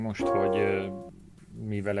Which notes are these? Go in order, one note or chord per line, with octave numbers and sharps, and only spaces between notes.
C#4 F4 G4 A#4 C#5